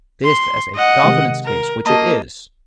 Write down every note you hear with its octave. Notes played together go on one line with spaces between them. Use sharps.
C6
D#5 F#5
C3 D#3 G#3
A#4
A#3 F#4 D#5 A5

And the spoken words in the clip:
this as a governance case, which it is,